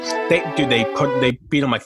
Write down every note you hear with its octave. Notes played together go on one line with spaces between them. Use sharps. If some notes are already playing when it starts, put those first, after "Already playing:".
Already playing: B3 E4
A4
C#4 G4
B4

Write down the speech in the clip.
They dude, they put they beat them like.